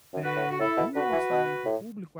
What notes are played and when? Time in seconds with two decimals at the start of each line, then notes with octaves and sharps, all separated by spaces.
0.13 F#2
0.24 F#4 B4
0.36 A2
0.50 F#4
0.59 A2 E4 A4
0.77 B2
0.95 D3 F#4 B4
1.12 E3
1.30 B2
1.65 A2